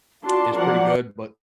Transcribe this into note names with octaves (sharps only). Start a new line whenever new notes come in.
D4 F4 F#4 A5 C6
F3 F#3 C4 A#4 D5 F#5